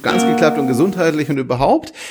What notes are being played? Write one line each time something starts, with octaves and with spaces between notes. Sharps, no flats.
A#3 F#4 A4 A#4